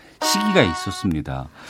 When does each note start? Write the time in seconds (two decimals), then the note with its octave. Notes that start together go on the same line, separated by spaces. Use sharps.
0.22 D#4 F#4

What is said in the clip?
시기가 있었습니다.